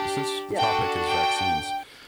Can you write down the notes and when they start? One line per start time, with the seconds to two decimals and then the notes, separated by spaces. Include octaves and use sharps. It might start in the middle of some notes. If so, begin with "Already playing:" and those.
Already playing: D4 G4
0.57 D4 F#4 A4 G5
1.09 G5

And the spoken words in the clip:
Since the yeah. topic is vaccines,